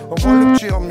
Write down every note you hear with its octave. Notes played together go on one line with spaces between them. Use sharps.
C4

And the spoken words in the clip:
On voit le petit